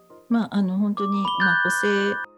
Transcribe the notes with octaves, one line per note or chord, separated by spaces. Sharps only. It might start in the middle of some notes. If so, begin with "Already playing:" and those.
D6
B5 G7
F#6 G6 A6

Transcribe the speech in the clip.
まああの本当に、まあ、補正